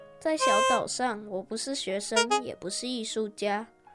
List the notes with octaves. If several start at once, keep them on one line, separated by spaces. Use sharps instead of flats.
C5
A#4
G#4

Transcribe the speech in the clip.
在小岛上，我不是学生，也不是艺术家，